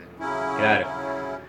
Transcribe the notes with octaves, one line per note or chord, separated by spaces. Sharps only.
C#3 F#3 C#4 E4
C#3 F#3 C#4 E4